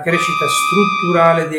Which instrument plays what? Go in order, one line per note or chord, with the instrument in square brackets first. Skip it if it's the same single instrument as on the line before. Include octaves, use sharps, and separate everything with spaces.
[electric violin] D6 D#6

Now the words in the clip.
crescita strutturale di